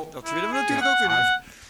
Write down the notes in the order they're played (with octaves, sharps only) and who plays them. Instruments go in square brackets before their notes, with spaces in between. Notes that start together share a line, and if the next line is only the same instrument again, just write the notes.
[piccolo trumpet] E4
G#4
F#5
F#5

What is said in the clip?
Oh. Dat willen we natuurlijk ook weer niet.